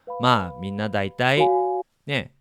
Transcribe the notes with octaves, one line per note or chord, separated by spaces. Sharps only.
B4 F5 B5
F#4 C#5 F5 G#5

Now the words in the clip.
まあみんな大体ね